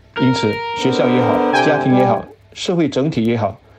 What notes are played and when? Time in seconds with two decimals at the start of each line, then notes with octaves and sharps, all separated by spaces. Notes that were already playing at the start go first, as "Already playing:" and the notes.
0.18 A#4
0.81 D3 B3 C5
1.53 C3 G5 G#5
1.91 G3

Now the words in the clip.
因此，学校也好，家庭也好，社会整体也好，